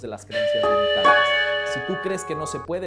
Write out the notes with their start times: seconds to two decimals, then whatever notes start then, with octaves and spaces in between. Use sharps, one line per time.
0.32 D5
0.63 G#4
1.04 C#5 F#5 G#5